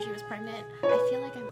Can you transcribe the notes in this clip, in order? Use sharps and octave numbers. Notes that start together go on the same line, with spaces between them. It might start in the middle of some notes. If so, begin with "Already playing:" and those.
Already playing: G#4
C#5
B4